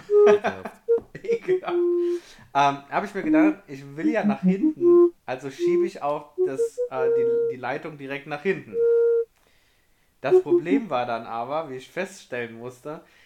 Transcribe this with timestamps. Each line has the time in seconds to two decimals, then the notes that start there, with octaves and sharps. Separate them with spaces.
0.10 G#4
0.88 A#4
1.28 A#4
1.48 F#4
1.68 F4
3.24 D#4
4.03 D#4
4.23 G#3
4.43 F#3
4.62 D#4
4.81 F4
5.59 F4
6.38 F#4
6.58 A#4
6.78 B4
6.97 A#4
8.73 A#4
10.31 F#4
10.50 F4
10.70 C#4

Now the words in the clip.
ekelhaft. Ekelhaft. Ähm, habe ich mir gedacht, ich will ja nach hinten, also schiebe ich auch das, äh, die, die Leitung direkt nach hinten. Das Problem war dann aber, wie ich feststellen musste,